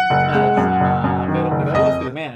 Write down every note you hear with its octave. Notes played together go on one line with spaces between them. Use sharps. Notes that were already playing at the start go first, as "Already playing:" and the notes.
Already playing: F#5
F#1
G#3
F#2
F#1
F#2
D#3
F#1
F2 D#5